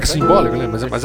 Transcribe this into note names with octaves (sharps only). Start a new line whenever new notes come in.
E3 A3 F4 E6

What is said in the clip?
que é simbólico, né? Mas, mas